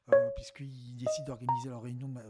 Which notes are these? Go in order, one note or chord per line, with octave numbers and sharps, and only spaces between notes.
C#5
D#5
A#5